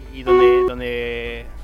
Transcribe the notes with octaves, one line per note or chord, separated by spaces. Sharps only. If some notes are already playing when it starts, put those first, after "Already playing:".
F#4